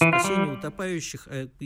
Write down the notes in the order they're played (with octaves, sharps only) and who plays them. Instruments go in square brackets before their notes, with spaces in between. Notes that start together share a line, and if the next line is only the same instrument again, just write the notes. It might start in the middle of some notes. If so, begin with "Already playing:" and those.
[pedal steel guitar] E3
F4
G3